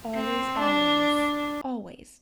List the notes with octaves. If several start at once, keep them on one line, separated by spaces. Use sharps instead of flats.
C4
D4